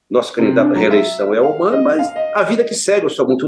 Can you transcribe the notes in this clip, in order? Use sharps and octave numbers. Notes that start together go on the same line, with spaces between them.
C3
D4
F#3
E5
F5
D#5
F5
D#5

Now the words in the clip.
nosso candidato à reeleição é o Elmano, mas a vida que segue, eu sou muito